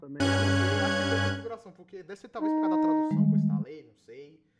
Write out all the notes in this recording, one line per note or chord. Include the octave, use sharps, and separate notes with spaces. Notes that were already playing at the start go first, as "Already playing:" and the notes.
G2 C#4 F#6 G#6
D#4
D#3 G3 G#3